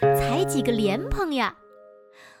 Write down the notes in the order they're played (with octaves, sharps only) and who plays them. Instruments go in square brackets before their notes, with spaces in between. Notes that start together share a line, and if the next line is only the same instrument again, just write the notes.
[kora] C#3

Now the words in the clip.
采几个莲蓬呀，